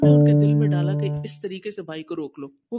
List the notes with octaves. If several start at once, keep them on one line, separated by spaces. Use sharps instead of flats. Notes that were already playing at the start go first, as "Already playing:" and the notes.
D3